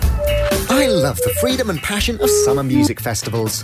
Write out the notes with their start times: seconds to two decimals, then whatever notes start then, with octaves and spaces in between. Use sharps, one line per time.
0.19 D5
0.69 C5
1.19 B4
1.36 D5
2.19 G#4
2.71 D4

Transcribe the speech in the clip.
I love the freedom and passion of summer music festivals.